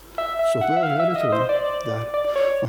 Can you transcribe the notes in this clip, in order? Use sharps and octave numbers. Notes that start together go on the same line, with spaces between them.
E5
E5
F#5
E5
F5
E5
D#5
C5
D5
D5
C#5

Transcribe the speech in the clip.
Så började tron där. Och